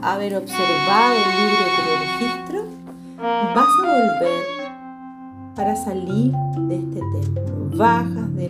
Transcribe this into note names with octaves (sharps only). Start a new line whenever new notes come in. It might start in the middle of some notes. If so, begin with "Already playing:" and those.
F#4 C#6
A#3
D#6
F5
C#5
G5
C#3
G5
E4
G2
C5
E4
F3
C#3